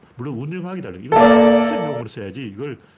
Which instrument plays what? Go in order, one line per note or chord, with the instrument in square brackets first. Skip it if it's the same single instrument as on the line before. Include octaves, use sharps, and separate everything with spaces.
[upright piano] A4
A#3
D5